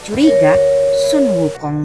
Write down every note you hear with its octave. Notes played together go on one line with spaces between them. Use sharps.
A#4 C#5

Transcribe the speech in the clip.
curiga, Sun Wukong